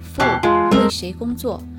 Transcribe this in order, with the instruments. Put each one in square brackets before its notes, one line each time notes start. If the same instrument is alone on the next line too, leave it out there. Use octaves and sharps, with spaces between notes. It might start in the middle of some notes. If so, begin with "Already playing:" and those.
[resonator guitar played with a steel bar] B2 E3 G4 [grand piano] F#6 C7
[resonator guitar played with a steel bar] G#3 [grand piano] F4
[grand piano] G#3 [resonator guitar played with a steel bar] C4 A#4